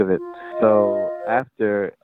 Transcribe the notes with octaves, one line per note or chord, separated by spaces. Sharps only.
F4
D#5
F4
C5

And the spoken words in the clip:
of it. So after